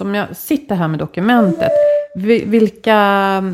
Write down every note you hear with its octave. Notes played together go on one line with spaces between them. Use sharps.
D5
E4
E5
D5